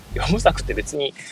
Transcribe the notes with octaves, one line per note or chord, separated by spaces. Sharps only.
F#1 B1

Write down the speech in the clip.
4部作って別に